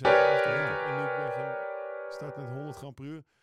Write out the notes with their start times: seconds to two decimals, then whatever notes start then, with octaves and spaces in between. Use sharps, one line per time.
0.05 G4 A#4 B4 C#5 D5 G#5